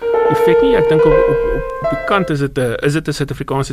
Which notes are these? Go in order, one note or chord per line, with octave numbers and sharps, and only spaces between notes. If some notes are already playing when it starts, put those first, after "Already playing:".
A#4
A4
A4
A#4
A#4
A#4
B4
C5
E5